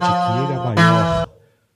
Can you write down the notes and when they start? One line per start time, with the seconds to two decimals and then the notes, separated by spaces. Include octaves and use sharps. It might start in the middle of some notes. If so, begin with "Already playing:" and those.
Already playing: F3
0.77 E3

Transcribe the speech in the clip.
de que Ele é maior